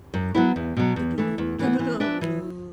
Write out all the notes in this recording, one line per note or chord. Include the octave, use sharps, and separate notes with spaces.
F#2
F#3 B3 E4
E2
B2 F#3
E2
E3 A3
E2
E3 B3
E3
D4 B4 E5
E3